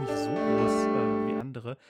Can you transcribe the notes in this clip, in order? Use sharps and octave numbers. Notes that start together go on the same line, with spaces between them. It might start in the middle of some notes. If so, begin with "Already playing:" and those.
Already playing: G4 A4
D4
A3
G3
A3